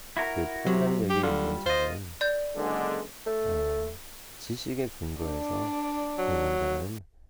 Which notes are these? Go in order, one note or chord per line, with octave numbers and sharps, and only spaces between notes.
E4 F#4 A#4
C3 F#3
G4
D3 G3 F4
F4 C5 D#5
D5 G6
F#1 D3 G#3
A3
D4 D5
F#3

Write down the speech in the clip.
그 판단력이 있는 자는 어, 지식의 근거에서 행한다라는